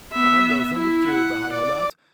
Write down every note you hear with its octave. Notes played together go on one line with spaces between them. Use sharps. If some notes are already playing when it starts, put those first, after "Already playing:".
B3 E5
E4
F#5
D5